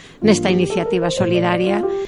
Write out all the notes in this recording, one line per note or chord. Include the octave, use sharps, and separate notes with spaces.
G2 E3 G3 A#3 F4
G4
A4
A#4
C5
A#2 F3 A3 C5
D5
D5
F4
G4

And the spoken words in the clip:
nesta iniciativa solidaria